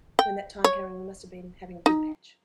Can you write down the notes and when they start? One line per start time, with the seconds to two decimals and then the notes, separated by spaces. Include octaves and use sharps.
0.19 G5
0.64 C#5
1.86 D#4